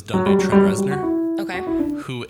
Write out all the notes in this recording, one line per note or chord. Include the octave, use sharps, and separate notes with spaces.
F#3
G3
F#3
G3
F#3
G3
F#4
E4
F#4
E4
D4